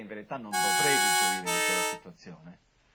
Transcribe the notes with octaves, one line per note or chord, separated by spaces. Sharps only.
F#4 G#5
D#4 A4